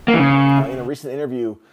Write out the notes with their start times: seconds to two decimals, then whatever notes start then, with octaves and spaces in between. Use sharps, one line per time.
0.08 A#3
0.14 E3
0.20 C#3